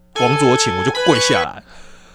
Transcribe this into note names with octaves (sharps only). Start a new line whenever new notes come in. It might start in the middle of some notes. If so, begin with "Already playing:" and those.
A4 G#5
B4 B5
C#6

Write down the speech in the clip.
往左倾，我就跪下来。